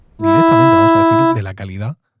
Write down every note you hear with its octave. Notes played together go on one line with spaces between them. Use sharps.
E4